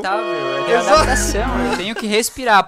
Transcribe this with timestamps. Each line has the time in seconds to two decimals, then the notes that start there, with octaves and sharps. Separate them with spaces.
0.11 F4 B4 D#5 E5 G#5 A#5 C#6 F#6
0.96 G1 G#3
1.37 F3 B3 C6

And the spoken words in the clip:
adaptável, Exato. adaptação, eu tenho que respirar.